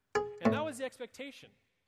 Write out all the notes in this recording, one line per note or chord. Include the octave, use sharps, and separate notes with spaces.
G#4
A2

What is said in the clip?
And that was the expectation.